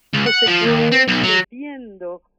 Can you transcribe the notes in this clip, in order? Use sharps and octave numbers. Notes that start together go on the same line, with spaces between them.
C#2
F#5
F3
D#2
C4
B1
F#3